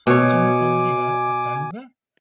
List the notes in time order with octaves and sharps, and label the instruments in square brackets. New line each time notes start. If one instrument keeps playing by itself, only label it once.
[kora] B2 C#5 [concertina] G#5 D6